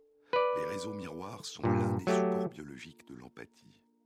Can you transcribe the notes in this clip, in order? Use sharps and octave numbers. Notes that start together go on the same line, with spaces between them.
B4 D5
G2 A#2
F#3 A3 G4